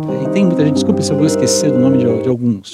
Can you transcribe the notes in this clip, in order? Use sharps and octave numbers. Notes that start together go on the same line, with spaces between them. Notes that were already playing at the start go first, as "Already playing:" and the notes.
Already playing: D#3
G3 C5
D#4
C4
G2
G3
G4
G2 C5
A#4
D#4 C5
G3 C5
G2 C5
A#4
G3 C5
D#4
G3 G4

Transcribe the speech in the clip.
E tem muita gente, desculpe se eu vou esquecer do nome de, de alguns,